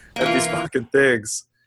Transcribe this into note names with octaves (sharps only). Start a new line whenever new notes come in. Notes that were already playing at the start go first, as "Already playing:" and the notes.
E3 A#3 F4